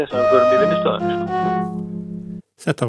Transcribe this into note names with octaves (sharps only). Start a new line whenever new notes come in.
G#2 D#5
F3 G#3
G#2 F4
F#4
F3 G#3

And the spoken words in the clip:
þess að við förum í vinnustöðunis sko. Þetta